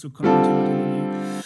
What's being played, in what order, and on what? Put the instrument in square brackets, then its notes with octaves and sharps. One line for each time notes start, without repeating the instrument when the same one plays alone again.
[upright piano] D3 G3 C4 F4 A4